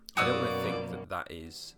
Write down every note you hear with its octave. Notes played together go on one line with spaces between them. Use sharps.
F#2 B2 A#3 F#4 D5 D#6 E6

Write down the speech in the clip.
I don't want to think that that is.